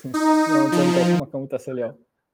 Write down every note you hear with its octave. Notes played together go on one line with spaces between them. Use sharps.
D#4
F3